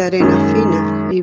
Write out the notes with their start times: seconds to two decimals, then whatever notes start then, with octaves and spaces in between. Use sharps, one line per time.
0.20 F#2 D#3 G#3 C#4